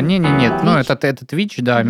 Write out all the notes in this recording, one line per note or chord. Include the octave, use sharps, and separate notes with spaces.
D2 E3 F#3 B3 A#4
G4 E5 G5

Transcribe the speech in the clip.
Не, не, нет. Ну, Twitch? это, это Twitch, да, Мгм.